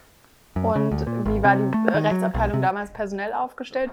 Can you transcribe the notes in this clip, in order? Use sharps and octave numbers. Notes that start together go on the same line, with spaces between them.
F#2
C#3
D2
A#2
G#1
C3
A3
D#3
F#3
B1
C3